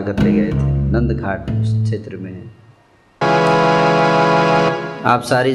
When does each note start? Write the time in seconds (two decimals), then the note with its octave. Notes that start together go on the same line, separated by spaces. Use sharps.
0.17 D#3 G#3
0.51 C#2
1.48 A2
3.21 C#3 E3 G#3 F4 G#4 B4